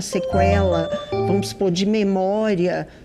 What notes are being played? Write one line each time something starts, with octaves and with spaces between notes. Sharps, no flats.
C5
F2 D3 F3 F5
D5
D5
D5
A2 G4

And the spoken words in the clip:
sequela vamos supor, de memória